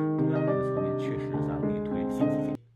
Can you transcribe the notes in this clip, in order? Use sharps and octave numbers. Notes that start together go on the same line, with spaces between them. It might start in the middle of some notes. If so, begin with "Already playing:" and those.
Already playing: D#3 G#3 D#4
C3
D#5
G3 D5
D4 D#5
D3
D2
G#3
C4
D3 D#5